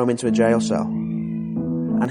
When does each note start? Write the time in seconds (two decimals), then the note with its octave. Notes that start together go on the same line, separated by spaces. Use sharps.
0.24 E2 E3 A3
0.90 E2
0.95 E3
1.56 G2 E3 B3
1.88 A3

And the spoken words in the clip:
them into a jail cell. And